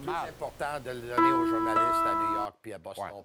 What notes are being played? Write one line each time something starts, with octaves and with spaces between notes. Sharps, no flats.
E4
E5